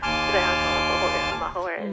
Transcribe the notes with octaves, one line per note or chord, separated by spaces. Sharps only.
D#2 G#5 A5 C6 D6 F6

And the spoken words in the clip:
基本上成了合伙人了嘛，合伙人。